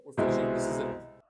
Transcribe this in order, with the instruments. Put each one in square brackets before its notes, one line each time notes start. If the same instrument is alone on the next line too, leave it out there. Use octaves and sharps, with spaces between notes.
[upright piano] C2 B2 G#3 C4 E4